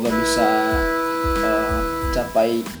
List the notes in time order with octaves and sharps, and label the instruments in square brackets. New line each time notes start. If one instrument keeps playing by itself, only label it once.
[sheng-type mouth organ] E4 B4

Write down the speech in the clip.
gak bisa eh, capai